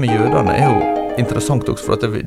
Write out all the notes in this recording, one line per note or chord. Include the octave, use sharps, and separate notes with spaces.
D#4 G#4 G5
G5
G#5
G#5
G5
D#4 G#4 G#5
F5
D#5
D5
D#4 G#4 D5
D5
D#4 G#4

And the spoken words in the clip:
med jødene er jo interessant også, for at det,